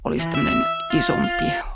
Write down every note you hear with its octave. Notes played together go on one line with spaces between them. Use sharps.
E3
E5
F4
F4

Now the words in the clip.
olisi tämmöinen isompi